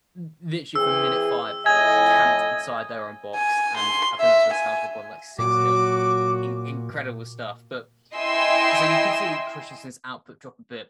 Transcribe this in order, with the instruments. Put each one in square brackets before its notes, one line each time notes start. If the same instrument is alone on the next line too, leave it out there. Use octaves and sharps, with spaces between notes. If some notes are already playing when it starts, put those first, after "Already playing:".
[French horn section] E3 C4 G#4 [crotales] E6
[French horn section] F2 A2 [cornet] D#5 [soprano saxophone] G#5 [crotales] G#6
[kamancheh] G#5
C6
E5
G#5
[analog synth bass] A#2 [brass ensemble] F#3 F#4 [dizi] D6
[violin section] E4 D#5 G5 G#5 C6 E6